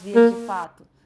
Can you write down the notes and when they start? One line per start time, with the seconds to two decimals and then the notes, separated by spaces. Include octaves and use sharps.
0.16 A#3